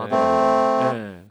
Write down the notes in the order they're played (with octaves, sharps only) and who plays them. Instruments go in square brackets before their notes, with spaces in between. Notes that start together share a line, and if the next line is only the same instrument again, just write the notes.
[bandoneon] A3 C4